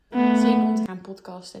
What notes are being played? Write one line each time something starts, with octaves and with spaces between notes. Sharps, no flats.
A3 B3